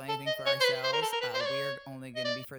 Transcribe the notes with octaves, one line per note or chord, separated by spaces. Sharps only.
A4
D#5
C#5
C5
B4
C5
A#4
A4
A#4
B4
C5
D5
C#5
D#5
D5